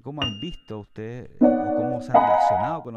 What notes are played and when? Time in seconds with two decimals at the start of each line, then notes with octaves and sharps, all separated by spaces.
0.22 F7
1.41 B3 D#4 C#5 D5 F#5
2.14 D#5 F5 F#5 G#5 A#5 B5